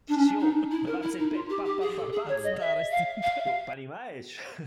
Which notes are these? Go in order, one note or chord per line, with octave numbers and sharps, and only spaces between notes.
D4
C#4
D4
D#4
E4
A#4
E4
D#4
F4
G4
G4
G#4
A4
G#4
C#5
D#5
E5
F5
F5
E5
F5